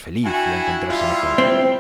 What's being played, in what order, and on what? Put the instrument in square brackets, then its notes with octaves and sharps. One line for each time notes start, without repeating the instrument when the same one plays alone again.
[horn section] D4 E4 F#4 [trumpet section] G5 G#5
[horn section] G3 F4 [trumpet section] E4 E5
[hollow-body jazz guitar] C4